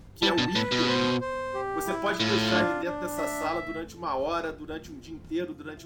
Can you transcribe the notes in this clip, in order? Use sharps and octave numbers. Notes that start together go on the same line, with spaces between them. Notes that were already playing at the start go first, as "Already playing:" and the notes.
G3 A5
B2
A2 B4
B2
C5
C5
G4
E4
A2 F4
D4
D4
E5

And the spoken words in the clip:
que é o íntegro, você pode deixar ele dentro dessa sala durante uma hora, durante um dia inteiro, durante